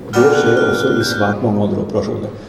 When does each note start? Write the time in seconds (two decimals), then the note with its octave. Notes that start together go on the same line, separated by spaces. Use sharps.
0.13 A#2 G3 B3 F6
0.35 F#6
0.47 F#6
0.57 F6
0.79 F#6
1.01 G6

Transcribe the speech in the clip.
Det skjer også i svært mange andre operasjoner.